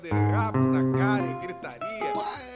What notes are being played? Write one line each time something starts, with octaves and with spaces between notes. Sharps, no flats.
G#2
C3
C3
F4
E5
G#4